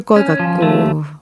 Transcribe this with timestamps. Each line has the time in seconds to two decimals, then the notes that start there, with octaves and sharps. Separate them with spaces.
0.16 C#4
0.40 F3
0.62 A3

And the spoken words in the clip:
것 같고,